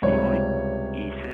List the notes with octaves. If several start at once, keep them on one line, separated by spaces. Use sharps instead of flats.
C#2 C3 G3 C#5